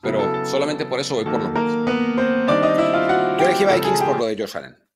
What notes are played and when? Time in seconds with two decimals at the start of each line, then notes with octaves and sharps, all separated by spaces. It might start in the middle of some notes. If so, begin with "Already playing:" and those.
0.03 C#3 F#3 B3 E4
0.19 A4
0.34 A4
1.26 D#3 F#3 A#3 A4
1.56 A#3 A#4
1.87 B3 B4
2.17 C4 C5
2.47 D#3 G3 C4 D4 D#4 D5
2.63 D#4 D#5
2.78 E4 E5
2.94 F4 F5
3.09 F#4 F#5
3.39 G4 G5
3.69 C#3 F3 G#3 C4 A4 A5
3.84 G#4 G#5
4.00 G4 G5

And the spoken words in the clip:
pero solamente por eso voy por los Bills. Yo elegí Vikings por lo de Josh Allen.